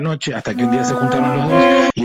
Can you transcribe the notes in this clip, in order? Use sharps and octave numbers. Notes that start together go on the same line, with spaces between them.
B3
C3 D4
C4 C#4 F4 C#5